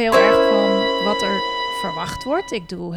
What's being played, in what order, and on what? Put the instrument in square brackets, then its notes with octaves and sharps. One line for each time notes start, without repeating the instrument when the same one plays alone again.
[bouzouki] C#4 E4 E5 [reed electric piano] A#4 C5 C6 [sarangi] B5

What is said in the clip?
heel erg van wat er verwacht wordt. Ik doe